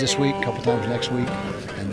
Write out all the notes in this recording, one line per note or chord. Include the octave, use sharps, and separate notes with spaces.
G3
C3 A#4
G3